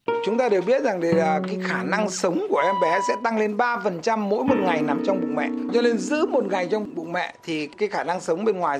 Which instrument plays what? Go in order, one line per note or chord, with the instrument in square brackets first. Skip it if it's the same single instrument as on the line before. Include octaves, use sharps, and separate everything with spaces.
[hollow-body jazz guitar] A#4
F#3
[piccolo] B5
[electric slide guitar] B3 C#4 D#4 A4 A#4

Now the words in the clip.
Chúng ta đều biết rằng thì là cái khả năng sống của em bé sẽ tăng lên 3% mỗi một ngày nằm trong bụng mẹ. Cho nên giữ một ngày trong bụng mẹ thì cái khả năng sống bên ngoài